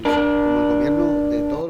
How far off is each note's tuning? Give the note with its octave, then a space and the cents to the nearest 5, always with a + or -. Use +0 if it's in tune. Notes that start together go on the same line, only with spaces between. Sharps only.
D4 +0 A#4 +35